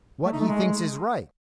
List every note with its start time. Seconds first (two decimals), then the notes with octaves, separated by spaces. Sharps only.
0.25 A3
0.33 D#4
0.40 A3
0.48 G#3